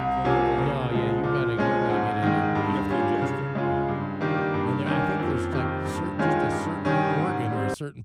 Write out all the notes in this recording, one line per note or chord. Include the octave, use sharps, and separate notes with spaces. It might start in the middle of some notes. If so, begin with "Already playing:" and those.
Already playing: C2
C3 F3 A#3 C#4
C#3
F3 G#3
A#2
F3 G#3 C#4
G#2
D#3 G#3
G2
G3 C#4 F4
C#3
G#3 C#4 F4
G2
D#3 G3 A#3
G2
D#3 A#3 C#4
F2
C3 D#3 A#3
G2
D#3 G#3 C#4 F4
G2
D#3 G3 C#4
G#2
G3 C4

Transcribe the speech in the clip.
to kill you, right? No, yeah, you gotta you gotta get in it and eat you have it. to ingest it. Yeah, and there, I think there's like cer- just a certain organ or a certain